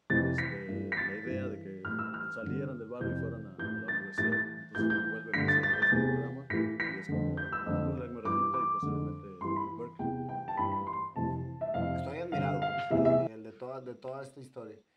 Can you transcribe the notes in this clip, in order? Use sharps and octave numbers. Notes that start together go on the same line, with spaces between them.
F2 C3 E3 A6
B6
G2 E3
B6
A6
G2 E3
A2 E3 F6
E6
F6
G2 D3
F2 C3 E3 G6
A2 E3 G6
A6
A2 E3 A6
A6
A2 E3 G6
G6
G2 D3 B6
A6
A6
G6
A6
E2 C3 E3
A2 E3 B6
B6
F2 D3
G6
E6
F2 D3
G2 E3 D6
D6
F2 D3
G2 E3 C6
B5
E2 C3 E3 G5
G5
A5
G2 E3 B5
B5
C6
F2 C3 E3 A5
E5
F2 C3 E3 F5
G2 D3 F5
F5
E2 C3 E3 E5
E5